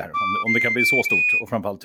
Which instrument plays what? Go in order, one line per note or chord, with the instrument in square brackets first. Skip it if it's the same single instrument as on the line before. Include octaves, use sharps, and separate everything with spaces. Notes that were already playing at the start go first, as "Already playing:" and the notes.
[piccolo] D6
C7
D7
D7
D#7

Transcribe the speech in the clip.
här om det, om det kan bli så stort och framförallt